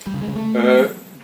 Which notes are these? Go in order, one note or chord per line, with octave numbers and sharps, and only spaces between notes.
G3
C#3
G#3
C#3
A3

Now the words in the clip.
Eh,